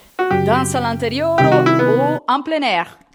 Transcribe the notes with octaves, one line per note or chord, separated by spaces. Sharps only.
F#4
F#2 C#3 F#3 G4
C3 D#3 G3 C4 G4
F#4
E4
B3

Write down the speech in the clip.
Danse à l'intérieur ou en plein air?